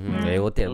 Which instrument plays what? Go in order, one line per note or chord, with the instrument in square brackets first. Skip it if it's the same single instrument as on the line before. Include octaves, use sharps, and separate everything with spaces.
[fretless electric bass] B3
F#3
G#3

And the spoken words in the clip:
hmm. Dari hotel.